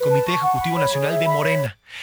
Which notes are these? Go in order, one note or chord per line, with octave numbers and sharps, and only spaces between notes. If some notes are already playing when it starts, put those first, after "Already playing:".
Already playing: B4
A5
C#6
F#5
B5
C#5
G#4
E5
B5
C#5